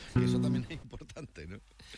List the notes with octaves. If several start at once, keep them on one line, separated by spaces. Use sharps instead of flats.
B2 F#3